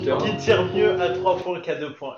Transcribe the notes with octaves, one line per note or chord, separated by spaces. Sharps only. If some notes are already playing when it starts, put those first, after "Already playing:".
Already playing: F#2 E4
C#3
F#2
F#3